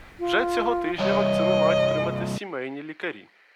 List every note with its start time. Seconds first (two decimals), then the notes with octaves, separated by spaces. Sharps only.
0.19 F4
0.99 C2 G2 C#5 D#5